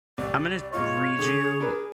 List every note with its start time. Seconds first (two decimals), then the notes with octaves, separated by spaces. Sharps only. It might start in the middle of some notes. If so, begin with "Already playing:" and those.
0.18 C2 D5
0.73 G#2 D#4 F4 C#5
1.19 D3 G#4
1.60 D4 A#4 B4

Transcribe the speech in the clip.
i'm gonna read you